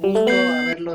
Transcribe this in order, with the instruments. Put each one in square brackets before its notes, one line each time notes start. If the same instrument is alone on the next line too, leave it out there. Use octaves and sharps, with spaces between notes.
[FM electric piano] G3
A3
[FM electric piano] B3 [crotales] G6 C7 F#7